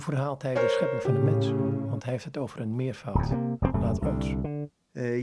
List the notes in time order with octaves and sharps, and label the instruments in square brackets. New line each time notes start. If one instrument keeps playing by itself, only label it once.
[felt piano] A#4 C5 C#5
[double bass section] A2 C#3 [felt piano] G4
[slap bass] D1 E2
C3 A3 A#3
F1 F#2 A#2 C4
D#1 F#2 C3 A3
C2 D3
D3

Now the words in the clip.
verhaalt hij de schepping van de mens? Want hij heeft het over een meervoud. Laat ons. Uh,